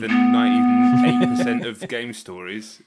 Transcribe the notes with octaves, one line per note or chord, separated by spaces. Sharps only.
B3